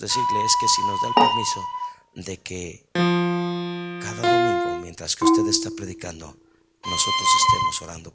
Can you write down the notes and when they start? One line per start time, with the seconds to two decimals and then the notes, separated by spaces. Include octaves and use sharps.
0.10 B5
1.17 A#5
2.95 F3
4.23 F4
5.22 E4 F#5
6.86 C6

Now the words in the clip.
decirle es que si nos da el permiso de que cada domingo, mientras que usted está predicando, nosotros estemos orando